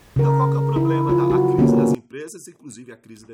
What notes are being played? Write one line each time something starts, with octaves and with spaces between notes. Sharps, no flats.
C#3 A#4
E4
F4
F#4
D3 A#3 B3 C#4 G4